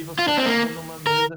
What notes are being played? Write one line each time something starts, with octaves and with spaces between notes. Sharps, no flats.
F4
D4
C4
A#3
A#4